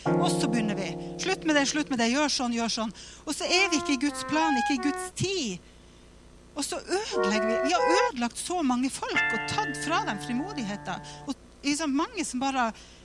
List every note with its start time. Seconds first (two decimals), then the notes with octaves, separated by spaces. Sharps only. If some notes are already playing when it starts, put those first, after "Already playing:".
0.05 D#3 F3 C#4 F5
3.47 F4
4.08 C4
4.40 G#5
4.77 F#4
7.13 F#4 A#4 D#5 C6
7.33 F#4 E5 F#6
7.76 B4 C5 G#5
9.15 D3 F5 A5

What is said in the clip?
og så begynner vi. Slutt med det, slutt med det. Gjør sånn, gjør sånn. Og så er vi ikke i Guds plan, ikke i Guds tid. Og så ødelegger vi. Vi har ødelagt så mange folk og tatt fra dem frimodigheten. Og liksom, mange som bare har